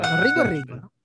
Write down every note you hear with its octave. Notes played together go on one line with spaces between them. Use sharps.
F#5